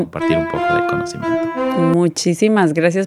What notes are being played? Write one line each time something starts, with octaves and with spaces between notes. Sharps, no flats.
E4
F4
E4
C4